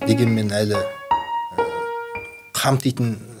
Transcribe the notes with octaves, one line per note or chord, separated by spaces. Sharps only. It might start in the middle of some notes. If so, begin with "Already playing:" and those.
C#4
C7
C#5
A#5
A#4
D7